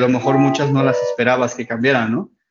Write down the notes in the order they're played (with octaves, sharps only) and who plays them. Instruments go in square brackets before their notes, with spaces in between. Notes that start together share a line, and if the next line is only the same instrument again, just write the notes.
[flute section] F4 G#4 E5 G5
A4 A5 A#5
B4 D5 D#5 A#5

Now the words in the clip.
lo mejor muchas no las esperabas que cambiaran, ¿no?